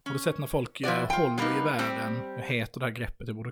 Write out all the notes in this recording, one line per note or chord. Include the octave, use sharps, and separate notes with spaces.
C#4
F3 E4 F#4 D5
F4 G5
F#3 G3 A#3 B3 D#4
G3 C4 G4